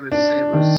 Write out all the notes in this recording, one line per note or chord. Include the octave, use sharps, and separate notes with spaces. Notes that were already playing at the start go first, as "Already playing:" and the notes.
D4
D#3